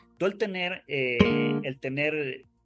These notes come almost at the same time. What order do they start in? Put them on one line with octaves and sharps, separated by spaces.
G#3 A#3 D3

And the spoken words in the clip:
Tú el tener, eh, el tener,